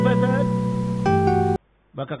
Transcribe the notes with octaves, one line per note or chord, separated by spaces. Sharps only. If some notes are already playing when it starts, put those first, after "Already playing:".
Already playing: B2 F#3 A3 B4 B5
G2 E3 A3 G4 G5
F#4 F#5